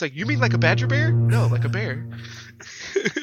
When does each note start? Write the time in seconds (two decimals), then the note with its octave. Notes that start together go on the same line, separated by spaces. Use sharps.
0.18 F#1 A#2